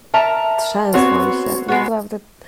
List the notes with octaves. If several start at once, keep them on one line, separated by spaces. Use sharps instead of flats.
A#4 E5 A5 A#5
B3 C4 F#4 C#5
G#3 B3 F#4